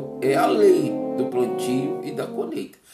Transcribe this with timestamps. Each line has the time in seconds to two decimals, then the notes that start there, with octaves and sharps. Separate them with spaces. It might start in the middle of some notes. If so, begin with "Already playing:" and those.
Already playing: D2 D3 A3 C4
0.24 D#4
0.60 F#2 D3 A3 C4
1.29 C3 D#3 F#3 A#3 F#4
2.01 C3 F#3 A#3